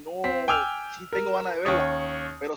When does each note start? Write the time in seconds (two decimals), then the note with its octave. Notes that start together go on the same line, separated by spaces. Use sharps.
0.24 C4 B6
0.48 G5 G#5 D6 E6 F6 F7
1.13 A#4
1.65 D#2 C#4 C#5 D#6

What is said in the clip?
no, sí tengo ganas de verla, pero